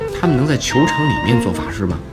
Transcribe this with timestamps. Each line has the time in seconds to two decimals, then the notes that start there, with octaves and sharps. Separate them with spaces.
0.25 E5
0.72 D#4 A#5 C6
1.28 A#3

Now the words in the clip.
他们能在球场里面做法事吗？